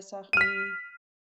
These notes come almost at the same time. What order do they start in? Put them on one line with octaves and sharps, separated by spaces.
D#7 F6 B6